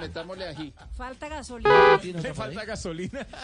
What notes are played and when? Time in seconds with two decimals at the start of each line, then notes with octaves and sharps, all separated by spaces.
1.65 G#4
1.70 B4
1.75 G4